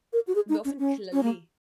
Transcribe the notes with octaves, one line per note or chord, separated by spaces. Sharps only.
A#4
F#4
G#4
D#4
C#4
C#4
C#4
A#3